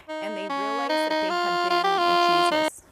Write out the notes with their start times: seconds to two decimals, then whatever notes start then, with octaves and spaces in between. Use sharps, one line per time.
0.08 D#4
0.49 C#4
0.89 D#4
1.10 D#4
1.30 F4
1.70 F4
1.84 G4
1.98 F4
2.51 D#4